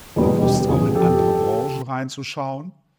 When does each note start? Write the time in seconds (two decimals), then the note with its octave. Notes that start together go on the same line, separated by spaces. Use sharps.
0.16 E2 B2 G3 G#4
0.42 E1 G4
0.68 E2 C#3 F3 G#4
0.95 F2 G4 A4